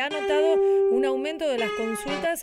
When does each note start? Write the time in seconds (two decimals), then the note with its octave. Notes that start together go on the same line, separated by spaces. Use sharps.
0.11 G4
1.58 G#4
2.08 F#3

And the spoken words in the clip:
ha notado un aumento de las consultas